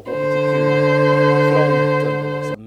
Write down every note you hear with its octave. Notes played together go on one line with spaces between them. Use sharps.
D3 C5